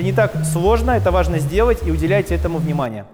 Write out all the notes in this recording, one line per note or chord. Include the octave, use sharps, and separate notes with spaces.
C3
D#3
C#2
G2
C#2
C#3
A#1
D2
C#3
D2
E3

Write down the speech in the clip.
не так сложно, это важно сделать и уделяйте этому внимание.